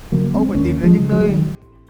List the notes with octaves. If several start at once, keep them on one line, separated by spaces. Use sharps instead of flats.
C#3 F#3 A#3
G#3 C4
C4
D#2 A#3 C#4
F3 G#3
C#3
F#3
G#3
D#3 F#3